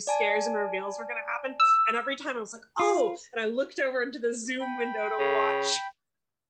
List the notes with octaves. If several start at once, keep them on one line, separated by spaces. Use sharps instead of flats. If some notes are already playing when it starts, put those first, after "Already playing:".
D5 G#5 A5
E6
F4
G5 B5
C#3